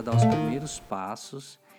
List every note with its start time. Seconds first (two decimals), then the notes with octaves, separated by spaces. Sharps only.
0.12 A#2
0.22 A3
0.32 D#3